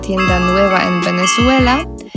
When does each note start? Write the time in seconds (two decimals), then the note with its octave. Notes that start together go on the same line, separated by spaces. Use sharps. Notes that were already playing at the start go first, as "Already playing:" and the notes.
0.17 C#6 D#6 E6 G#6 C7 E7
0.42 D6
0.71 E6 C#7
1.21 C#6 D6 C7 E7 F#7 G7
1.63 C7 D#7